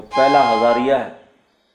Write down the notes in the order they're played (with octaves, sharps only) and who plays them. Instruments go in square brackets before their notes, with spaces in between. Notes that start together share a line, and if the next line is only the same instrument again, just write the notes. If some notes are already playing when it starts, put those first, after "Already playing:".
[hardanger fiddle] G#5 C6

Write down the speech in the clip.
پہلا ہزاریہ ہے،